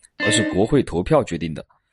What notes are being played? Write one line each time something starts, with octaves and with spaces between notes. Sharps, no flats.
D4 D#4 C5